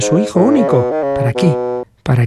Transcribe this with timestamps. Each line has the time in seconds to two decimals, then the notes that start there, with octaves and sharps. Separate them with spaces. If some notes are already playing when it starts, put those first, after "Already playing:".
0.02 G#2
0.35 A2
0.57 C#3
0.68 B2
0.91 D#3
1.03 C#3
1.36 B2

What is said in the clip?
su Hijo único. ¿Para qué? Para